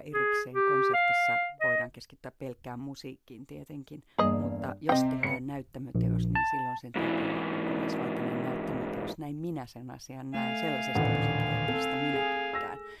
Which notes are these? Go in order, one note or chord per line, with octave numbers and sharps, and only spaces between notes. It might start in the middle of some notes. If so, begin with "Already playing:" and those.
G#4
G4
F5
D#5
E2 G2 A#3 G#4 D#5
C3 C4 C5 D#5 G5
C#3 C4 B4 C#7
A#1
A5
G#2 E3
A3 F5 G#5
D#1 A1 D3 F#5
C4 A4
G#4
E6 A#6